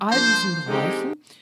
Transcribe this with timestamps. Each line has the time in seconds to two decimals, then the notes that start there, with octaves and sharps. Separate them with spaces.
0.11 F3 A#3 D4 C5
0.67 D3 G#3 C4 D#4 G4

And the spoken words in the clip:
all diesen Bereichen